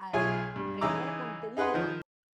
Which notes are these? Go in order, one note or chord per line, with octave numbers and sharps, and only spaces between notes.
B1 F4 G#4 C#5 E5 G#5
G2
C#3 E3 D#4 A#5 D6 E6
D#4 G#4 B4 F#5 C6
D#3 F3